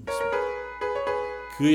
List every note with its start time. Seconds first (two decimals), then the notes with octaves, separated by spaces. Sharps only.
0.07 A#4 C#5
0.20 A#4 C#5
0.32 G#4 B4
0.81 G#4 B4
0.95 C#5
1.07 G#4 B4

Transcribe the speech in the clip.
믿습니다. 그